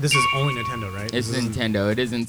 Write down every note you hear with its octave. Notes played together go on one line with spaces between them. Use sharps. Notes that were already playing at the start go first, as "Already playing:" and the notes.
C#6 C#7 D7 F7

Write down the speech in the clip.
This is only Nintendo, right? it's this Nintendo. It isn't